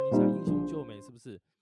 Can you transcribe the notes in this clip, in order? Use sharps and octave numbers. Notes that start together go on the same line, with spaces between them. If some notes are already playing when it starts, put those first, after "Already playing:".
Already playing: C5
A#2 G3 C4 D#4
A#1